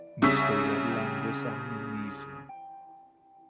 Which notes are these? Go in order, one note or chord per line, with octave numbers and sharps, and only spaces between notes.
C2 C#3 C#6 E6 B6